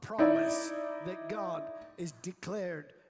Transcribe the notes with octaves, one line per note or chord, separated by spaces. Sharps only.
D#4 E4 D5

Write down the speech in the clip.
promise that God is declared